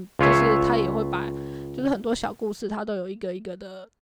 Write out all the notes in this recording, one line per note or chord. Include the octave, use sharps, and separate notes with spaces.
C#2 F4 C#5 E5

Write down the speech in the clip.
就是他也会把就是很多小故事，他都有一个一个的，